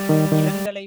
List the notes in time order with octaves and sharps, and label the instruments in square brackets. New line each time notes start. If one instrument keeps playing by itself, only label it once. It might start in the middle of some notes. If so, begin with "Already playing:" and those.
Already playing: [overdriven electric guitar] G3
[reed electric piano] D#3
D#3